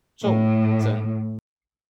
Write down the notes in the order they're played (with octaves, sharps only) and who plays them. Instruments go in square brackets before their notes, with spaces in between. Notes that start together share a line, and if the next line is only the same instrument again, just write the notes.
[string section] A2